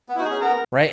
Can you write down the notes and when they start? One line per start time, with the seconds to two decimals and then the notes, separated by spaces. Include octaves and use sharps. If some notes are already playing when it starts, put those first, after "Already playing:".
0.09 B3
0.15 E4
0.19 D#4 F#4
0.25 C#4 G#4
0.41 B3 A#4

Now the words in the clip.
Right?